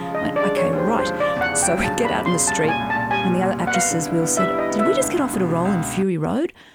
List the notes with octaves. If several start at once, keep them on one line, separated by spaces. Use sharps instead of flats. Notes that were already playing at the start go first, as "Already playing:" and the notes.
Already playing: C#3 F3
G#3
D#5
D3
D5
G#3
G#3 C#5
D#2
C5
G#3
C5
F3
C#3 D5
E2 F#5
C#3
G5
F#3
C#3 A5
E2 B5
E2
C6
C#3
C2 A5
A#2
G#5
C2
A5
A#2
G3 G#5
A#2
A#2
C2
F#5
B3 F5
D3
E4
B3
G3 E5
E4
D#5
B3
E5
D3
C#2
C#2
B2
B2
C#2